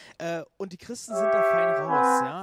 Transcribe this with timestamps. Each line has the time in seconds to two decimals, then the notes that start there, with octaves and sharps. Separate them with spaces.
1.11 G4 C#5 E5
1.88 C4 B4 F#5 G#5